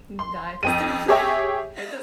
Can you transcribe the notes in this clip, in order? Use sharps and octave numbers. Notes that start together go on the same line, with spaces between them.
C6
F2 G5 D#7
G4 G#4 C#5 E5 G5